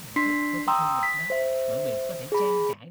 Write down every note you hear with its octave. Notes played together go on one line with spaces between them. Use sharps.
D4 C6 B6 C7
G5 A#5 C6 D#6 E6
B6
C5 E5
G#4 B5